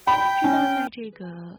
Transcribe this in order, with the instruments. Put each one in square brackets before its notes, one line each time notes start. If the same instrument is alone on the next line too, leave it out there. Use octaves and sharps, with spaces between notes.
[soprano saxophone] G5 [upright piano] B5
[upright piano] C#4